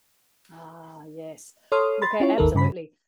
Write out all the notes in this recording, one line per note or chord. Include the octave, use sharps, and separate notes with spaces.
A4 C#5 C6 D#6 F6
B5 C6 A6
C#4 E4 F4 C#5
G#1 D#2 D#3 A4 A#4
G2 C#3 B5 B6